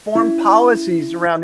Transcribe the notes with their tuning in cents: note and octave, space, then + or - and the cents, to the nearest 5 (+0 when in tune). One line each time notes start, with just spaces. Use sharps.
C#4 +25 E4 +15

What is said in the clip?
form policies around